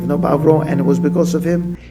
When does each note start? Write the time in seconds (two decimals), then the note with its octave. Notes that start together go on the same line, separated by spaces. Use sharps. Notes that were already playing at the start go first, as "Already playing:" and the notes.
Already playing: F3
0.28 D#3
0.42 C#3
0.55 D#3
0.68 F3
1.48 F3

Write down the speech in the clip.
it was because of him